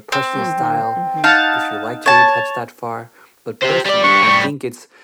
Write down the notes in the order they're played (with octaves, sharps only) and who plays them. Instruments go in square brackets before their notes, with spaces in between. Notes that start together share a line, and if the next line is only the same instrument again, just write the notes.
[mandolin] C4
D#4 F5 F#5 A5
C#5 A5
[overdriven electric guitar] G4 C5
G3 D5
[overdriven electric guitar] G3 D4 [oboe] C#6
[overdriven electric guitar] A2 G3